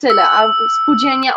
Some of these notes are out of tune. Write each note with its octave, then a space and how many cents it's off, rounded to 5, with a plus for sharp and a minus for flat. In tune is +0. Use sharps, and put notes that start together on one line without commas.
E6 +0